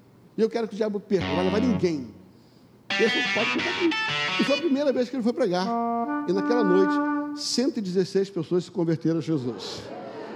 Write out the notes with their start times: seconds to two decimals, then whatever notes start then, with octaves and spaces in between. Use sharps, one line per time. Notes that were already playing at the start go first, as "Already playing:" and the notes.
1.21 F#2
2.91 G3
3.07 B3
3.25 G3
3.39 B2
3.59 F#2
3.92 A4
4.09 D3
4.29 F#3
4.47 B4
5.61 A#3
6.05 D4
6.27 D4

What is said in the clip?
E eu quero que o diabo perca, não vai levar ninguém. E ele falou, pode contar comigo. E foi a primeira vez que ele foi pregar. E naquela noite, 116 pessoas se converteram a Jesus.